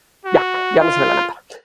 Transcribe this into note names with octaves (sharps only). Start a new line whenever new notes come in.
F#4
F4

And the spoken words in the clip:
Ya, ya no se ve la lámpara.